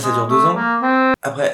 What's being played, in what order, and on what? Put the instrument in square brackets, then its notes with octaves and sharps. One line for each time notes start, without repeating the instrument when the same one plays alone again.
[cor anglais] G#3
A3
A#3
C4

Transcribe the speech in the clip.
ça dure deux ans après